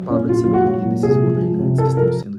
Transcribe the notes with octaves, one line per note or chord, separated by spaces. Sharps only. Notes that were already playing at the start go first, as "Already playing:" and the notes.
Already playing: F#3
A#2 C#4
A#2 F4
F#3 F4
F#4
F#3
A#2
C3 G#4
F3
F3
C3
C3 A4
F3 A#4